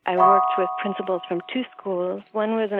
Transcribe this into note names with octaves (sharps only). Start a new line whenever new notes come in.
E5 F#5 A#5 B5 C#6 D#6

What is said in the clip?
I worked with principals from two schools. One was an